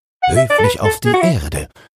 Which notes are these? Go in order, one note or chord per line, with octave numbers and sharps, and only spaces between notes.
F#5
E5
D5
A4
B4
A4
G#4
F#4
E4